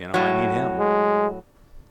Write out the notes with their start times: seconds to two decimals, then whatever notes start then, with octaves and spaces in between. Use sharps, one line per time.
0.14 A2 F#3
0.79 G#3